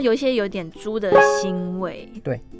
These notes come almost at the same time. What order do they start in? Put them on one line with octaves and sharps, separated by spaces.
G#4 C#5 G#5